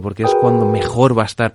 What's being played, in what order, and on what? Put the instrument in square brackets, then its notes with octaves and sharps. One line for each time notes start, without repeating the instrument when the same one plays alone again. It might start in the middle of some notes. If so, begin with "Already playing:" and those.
[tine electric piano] F#4 G#4 A#4 B4 G5 D#6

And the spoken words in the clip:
porque es cuando mejor va a estar.